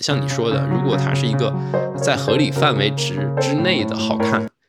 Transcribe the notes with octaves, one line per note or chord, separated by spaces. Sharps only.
C#3
C#3
C#3
F#3
C#3
C#3
C#3
F#3
F#3 C5 D#5
C#3
A#4 C#5
C#3
A4 C5
C#3
C#3 F#4 A#4
C#3
A#3
C#3
C4 A4 C5
A2
A2
A2
A2 A#4 C#5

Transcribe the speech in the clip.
像你说的，如果他是一个在合理范围值之内的好看，